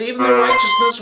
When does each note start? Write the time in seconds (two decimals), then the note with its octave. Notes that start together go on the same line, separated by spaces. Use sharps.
0.19 B2
0.51 C6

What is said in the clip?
even the righteousness